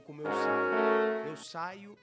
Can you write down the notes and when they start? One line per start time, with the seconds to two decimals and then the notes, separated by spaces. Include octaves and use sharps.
0.25 G#2 C#4 F#4 A#4
0.72 A3